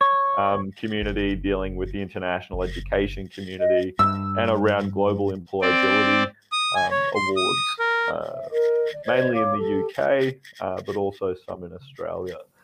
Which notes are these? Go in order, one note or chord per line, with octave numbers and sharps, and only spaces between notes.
C#5
F#1
F#1
D#5
G2 E6
C4 D5
D#6
G#5
C#5
C6
D#6
A#4
E5
A#4 D#5
D5
C5 D5 D#5 G#6
C#5 F5 D6
G4 A4